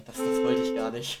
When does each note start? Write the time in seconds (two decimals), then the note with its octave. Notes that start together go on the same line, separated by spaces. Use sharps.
0.15 C4 A4